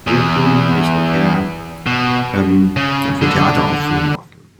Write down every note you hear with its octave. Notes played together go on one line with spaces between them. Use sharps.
E2
B2
C#3
D3